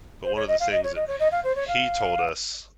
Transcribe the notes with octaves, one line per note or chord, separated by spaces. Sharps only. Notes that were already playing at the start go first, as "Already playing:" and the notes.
C5
C#5
D#5
F5
D#5
C#5
D#5
C#5
D#5
F5
C5
C#5
F5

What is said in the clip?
but one of the things that he told us